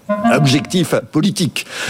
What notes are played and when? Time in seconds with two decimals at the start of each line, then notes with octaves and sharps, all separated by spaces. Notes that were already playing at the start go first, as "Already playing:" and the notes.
0.09 G#3
0.24 A#3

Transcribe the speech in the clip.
objectif politique.